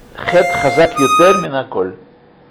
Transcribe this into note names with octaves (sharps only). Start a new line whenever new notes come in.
F5
D#6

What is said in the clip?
хет хазак ютер минаколь.